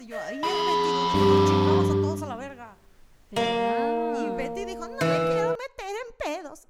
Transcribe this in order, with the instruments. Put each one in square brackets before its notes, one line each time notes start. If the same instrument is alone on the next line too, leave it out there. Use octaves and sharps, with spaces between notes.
[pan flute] D#5
[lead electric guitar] F2 B5 [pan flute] G#4
[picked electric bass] G2 [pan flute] G4
[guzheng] A#3
E3